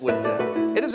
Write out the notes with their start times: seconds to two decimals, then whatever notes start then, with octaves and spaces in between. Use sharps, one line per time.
0.08 A2 B4 E5
0.24 A4 D5
0.39 A3 F#4 B4
0.56 E4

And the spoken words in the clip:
with them. It is